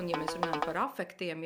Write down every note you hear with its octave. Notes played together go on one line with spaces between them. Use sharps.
D3
E3
E3
D3
E3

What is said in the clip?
un ja mēs runājam par afektiem,